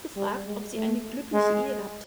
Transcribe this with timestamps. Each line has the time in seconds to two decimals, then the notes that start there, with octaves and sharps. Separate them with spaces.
0.17 G3
0.47 G#3
0.75 A3
1.33 G#3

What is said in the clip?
gefragt, ob sie eine glückliche Ehe gehabt